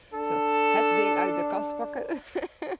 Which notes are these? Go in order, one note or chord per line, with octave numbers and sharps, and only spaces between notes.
D4 A4